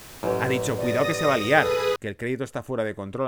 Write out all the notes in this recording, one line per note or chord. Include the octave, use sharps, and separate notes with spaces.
A1 F#2
D5 D#6 A#6
G#4 A4 B4 D#6